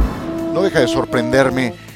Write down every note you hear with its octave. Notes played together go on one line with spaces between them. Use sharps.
E4
E4
D#4
F3